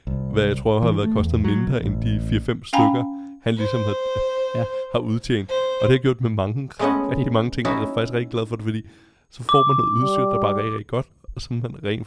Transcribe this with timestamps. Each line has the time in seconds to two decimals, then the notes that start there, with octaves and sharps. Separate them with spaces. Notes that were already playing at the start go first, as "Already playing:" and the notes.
0.07 C2
0.83 E3
1.03 A3
1.19 E2
1.44 F#3
1.67 B2
1.82 A1
2.73 C#4 F5 G5 G#5 A#5 B5
3.57 C5
5.49 C5
6.79 G#3 A3 B3 C#4 D#5 F#5
7.65 C#4 D#4 E4 F#4
9.49 D6
10.02 G3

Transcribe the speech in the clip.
hvad jeg tror har været kostet mindre end de 4-5 stykker, han ligesom har, Ja. har udtjent. Og det har jeg gjort med mange, rigtig Det- mange ting, og jeg er faktisk rigtig glad for det, fordi så får man noget udstyr, der bare er rigtig, rigtig godt, og som man rent